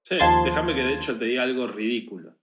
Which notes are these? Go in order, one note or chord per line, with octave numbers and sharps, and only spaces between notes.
D#2 F3 A5 C6 G#6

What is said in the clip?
Sí, déjame que de hecho te diga algo ridículo.